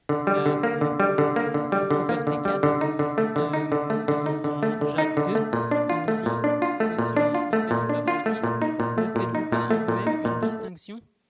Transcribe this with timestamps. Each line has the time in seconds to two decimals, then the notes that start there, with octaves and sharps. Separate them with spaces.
0.09 D3
0.27 G3
0.46 D3
0.63 A#3
0.81 D3
1.00 G3
1.18 D3
1.36 A#3
1.54 D3
1.72 G3
1.91 D3
2.09 A#3
2.27 D3
2.45 G3
2.63 D3
2.81 D#4
2.99 D3
3.18 A3
3.36 D3
3.53 D#4
3.72 D3
3.90 A3
4.08 D3
4.26 D#4
4.44 D3
4.63 A3
4.81 D3
4.98 D#4
5.17 D3
5.35 A3
5.53 A#2
5.71 D4
5.90 F4
6.08 A3
6.26 A#2
6.44 D4
6.62 F4
6.80 A3
6.99 A#2
7.17 D4
7.34 F4
7.53 A3
7.71 A#2
7.89 D4
8.08 F4
8.26 A3
8.43 A#2
8.62 D#4
8.80 A#2
8.98 A3
9.16 A#2
9.35 D#4
9.52 A#2
9.71 A3
9.88 A#2
10.07 D#4
10.25 A#2
10.43 A3